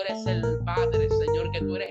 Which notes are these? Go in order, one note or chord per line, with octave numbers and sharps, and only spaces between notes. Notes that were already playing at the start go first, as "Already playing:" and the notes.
A3 A4
A#1 A4
A#1 A#4
A#1
A#1 A#4
G1 A4
G1 A4
G1 A#4
G1
G2